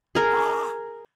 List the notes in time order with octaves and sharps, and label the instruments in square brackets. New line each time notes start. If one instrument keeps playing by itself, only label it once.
[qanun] G#4 A#4